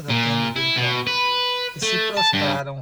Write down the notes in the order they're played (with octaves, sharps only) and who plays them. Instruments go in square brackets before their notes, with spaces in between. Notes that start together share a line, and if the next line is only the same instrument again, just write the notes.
[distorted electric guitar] A#2
E4
B2
B4
A3
A5
G2